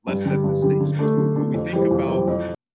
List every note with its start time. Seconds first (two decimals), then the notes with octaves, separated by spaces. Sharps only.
0.07 G2
0.25 D3 G3
0.44 G2
0.62 D3 G3
0.81 D3
0.99 A3 D4
1.17 D3
1.36 A3 D4
1.54 F2
1.72 E3 G3 C4
1.91 F2
2.09 E3 G3 C4
2.27 F2